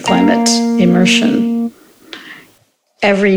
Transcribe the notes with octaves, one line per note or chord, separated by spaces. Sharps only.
A#3 F5 A#5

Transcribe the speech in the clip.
climate immersion, every